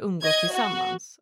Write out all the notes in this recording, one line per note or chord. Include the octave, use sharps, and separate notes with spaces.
D#5 G#6
F#4